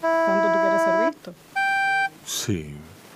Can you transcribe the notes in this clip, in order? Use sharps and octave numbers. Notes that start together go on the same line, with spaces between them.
E4
G5